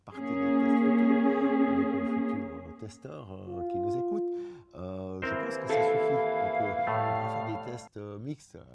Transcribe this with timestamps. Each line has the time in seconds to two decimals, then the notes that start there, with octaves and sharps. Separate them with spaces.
0.12 A#3 C#4 G#4
3.48 F4
5.22 D#2 E3 C4 E4 A#4 C5
5.70 A4 F5
6.87 A2 G3 A3 F6